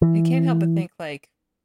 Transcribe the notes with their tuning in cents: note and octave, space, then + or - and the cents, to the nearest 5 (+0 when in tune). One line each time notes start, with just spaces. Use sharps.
E3 +5